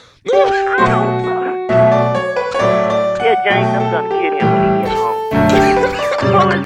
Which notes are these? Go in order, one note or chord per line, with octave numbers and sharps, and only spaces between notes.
G4
B2 F#3 A3 F#4
F#4
B2 F#3 A3 E5
D5
C#5
B4
C#5
A2 F#3 A3 D5
D5
F#5
B2 F#3 A3 G5
A4
G4
A2 E3 G3 G4
A4
F#2 D3 A3
G4
B4
D5
F#2 C#3 G3 D5